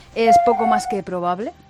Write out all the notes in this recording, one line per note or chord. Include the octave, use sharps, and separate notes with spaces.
F5
G5
F#5